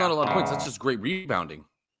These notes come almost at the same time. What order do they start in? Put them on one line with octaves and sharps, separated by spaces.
G#2 C#3 E2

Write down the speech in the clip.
not a lot of points. That's just great rebounding.